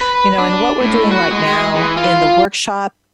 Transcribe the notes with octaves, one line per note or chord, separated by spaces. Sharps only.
B4
D4
A2
F#4
G#3
E3
F4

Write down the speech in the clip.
you know, in what we're doing right now in the workshop,